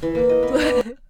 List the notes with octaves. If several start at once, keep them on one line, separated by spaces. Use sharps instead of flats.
E3
A#3
D#5
B3
D4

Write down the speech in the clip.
对，